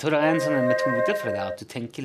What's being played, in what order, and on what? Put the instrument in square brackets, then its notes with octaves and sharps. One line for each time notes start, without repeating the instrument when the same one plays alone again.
[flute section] C5 D#5